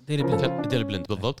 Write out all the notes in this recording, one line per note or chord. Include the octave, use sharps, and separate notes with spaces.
C#3 F3 A#4
A4
F4
D4
C#4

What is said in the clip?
ديلي بلند كان ديل بلند بالضبط.